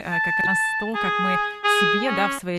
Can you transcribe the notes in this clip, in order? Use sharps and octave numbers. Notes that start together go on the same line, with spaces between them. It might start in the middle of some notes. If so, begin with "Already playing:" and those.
A5
G#4
G#4
C#4